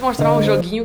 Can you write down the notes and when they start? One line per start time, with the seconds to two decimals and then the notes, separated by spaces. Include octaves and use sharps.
0.18 D3 D#5
0.36 G#3
0.45 C5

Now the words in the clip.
mostrar um joguinho